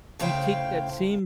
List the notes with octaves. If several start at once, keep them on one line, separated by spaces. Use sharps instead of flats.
A2 C#3 C5 F5 G5